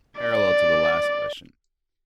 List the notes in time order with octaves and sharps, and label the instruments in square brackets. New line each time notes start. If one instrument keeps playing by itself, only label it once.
[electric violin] D5